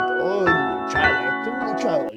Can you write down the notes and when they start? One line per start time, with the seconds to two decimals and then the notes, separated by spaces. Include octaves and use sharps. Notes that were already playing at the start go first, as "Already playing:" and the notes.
Already playing: B2 B3 E4 C#6 F#6
0.46 C#3 A3 F#4 E6 A6
0.95 A6
1.04 C#3 A3 F#4 F#6 B6
1.60 C#3 E3 B3 F#4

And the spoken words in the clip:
todo, luchar. Este es un luchador